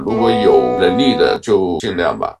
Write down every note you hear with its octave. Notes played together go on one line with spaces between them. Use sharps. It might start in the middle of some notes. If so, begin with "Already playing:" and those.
A3
B3